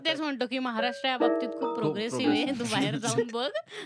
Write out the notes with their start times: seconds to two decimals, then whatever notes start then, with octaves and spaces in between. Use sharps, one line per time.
0.79 C#5
1.20 D#4 E4 G#4 A#4 D5 E5
1.61 A#4 A#5 D#6
2.24 C#4 D4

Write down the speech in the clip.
तेच म्हणतो की महाराष्ट्र या बाबतीत खूप प्रोग्रेसिव्ह आहे. तू बाहेर जाऊन बघ.